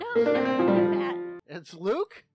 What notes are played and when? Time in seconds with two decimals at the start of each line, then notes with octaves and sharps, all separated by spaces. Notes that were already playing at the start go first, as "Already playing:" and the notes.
0.15 A#3
0.26 D4
0.35 C4
0.45 C4
0.59 F3
0.68 G3
0.76 F3